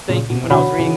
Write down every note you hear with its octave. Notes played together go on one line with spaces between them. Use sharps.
A#2 C#3
B2
E3
B2 D3 F#4 C#5 F#5 B5
C#3 E3